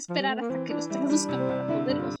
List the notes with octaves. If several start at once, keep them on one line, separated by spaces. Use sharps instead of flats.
F3
G3
A3
A#3
E3 C4
E3 D4
G3 E4
E4
G3 D4
C3
C4
C3
D3 E4
G2 D4
F4